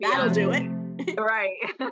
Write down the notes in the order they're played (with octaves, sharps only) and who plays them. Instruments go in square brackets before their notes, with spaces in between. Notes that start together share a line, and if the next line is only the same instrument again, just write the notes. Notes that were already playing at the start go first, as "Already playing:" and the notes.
[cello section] C3 F3 A3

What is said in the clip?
That'll do it. right.